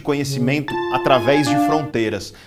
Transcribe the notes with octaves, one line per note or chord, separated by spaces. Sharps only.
C#3
F4 A5
G#5
D4 F5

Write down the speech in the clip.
conhecimento através de fronteiras.